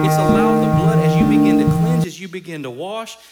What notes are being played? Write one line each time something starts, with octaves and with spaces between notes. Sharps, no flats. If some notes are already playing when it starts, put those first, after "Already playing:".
Already playing: D#3
A3 D4
E3
A3 D4
E3